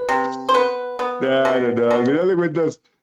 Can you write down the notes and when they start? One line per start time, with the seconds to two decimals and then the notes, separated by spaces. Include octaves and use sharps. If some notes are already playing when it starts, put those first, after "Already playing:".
Already playing: B4
0.09 C3
0.49 C5
0.54 B3 B4
0.99 B3
1.45 B2
1.91 B2